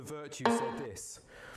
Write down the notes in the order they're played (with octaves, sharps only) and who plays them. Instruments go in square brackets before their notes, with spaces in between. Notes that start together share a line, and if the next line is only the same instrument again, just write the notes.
[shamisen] A#3